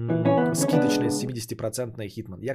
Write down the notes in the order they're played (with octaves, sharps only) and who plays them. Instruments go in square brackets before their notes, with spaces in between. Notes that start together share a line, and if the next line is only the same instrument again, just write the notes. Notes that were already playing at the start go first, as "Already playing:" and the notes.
[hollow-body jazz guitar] E3
E3 C#4
D2 B3
C#3 C#4
C#4
C#2 B3 D4
G#3
C#2